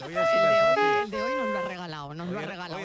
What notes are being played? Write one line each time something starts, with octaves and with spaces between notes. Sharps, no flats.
E5
G#4
C5